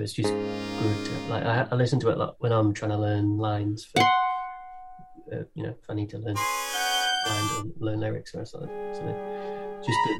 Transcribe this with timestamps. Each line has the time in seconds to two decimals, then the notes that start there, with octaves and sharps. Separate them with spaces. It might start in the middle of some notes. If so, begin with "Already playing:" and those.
0.24 G#2 A#3 C#4 D#4 F4 G#4
3.96 F#5 C6
6.36 C#4 G#4 B4 C6
6.74 F#5 G6
7.25 D4 D5
8.64 G3 G#4
9.87 A#5 B5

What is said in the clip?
it's just good. Like I, I listen to it a lot when I'm trying to learn lines for, uh, you know, if I need to learn lines or learn lyrics or something. something. It's just good